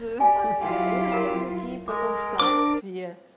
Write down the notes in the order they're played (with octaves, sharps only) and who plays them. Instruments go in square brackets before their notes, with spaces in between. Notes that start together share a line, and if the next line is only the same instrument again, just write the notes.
[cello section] G4 [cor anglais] D5 [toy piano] G#5
[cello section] F#3 E4 F4 [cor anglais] G4
[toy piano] A#4 A#5
[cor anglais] G#3 [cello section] A#4 [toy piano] D6
[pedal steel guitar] D4 D6 [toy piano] C5